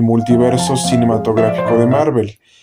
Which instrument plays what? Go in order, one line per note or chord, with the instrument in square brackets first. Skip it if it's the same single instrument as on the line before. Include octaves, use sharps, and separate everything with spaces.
[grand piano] F5
F2 E5
E5
F5
F3 A5
G#5
F2 F5
E5
F5
G#3
F3 E5
D5
C5
A2 D5
C3 E5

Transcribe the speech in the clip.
multiverso cinematográfico de Marvel.